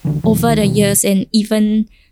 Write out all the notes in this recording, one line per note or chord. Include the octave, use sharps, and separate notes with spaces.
C2 D3 E3
F2 B2 D#3 F3
D2 D#3
E1 B2 D#3 G3